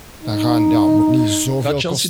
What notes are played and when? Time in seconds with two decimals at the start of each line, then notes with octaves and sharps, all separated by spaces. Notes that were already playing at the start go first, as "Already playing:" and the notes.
0.23 D#4